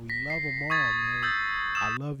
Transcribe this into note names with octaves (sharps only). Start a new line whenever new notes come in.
A#6 B6
C7
C#6 D#6 G#6 A6
D#6 E6 G6 A6
D#6 E6 E7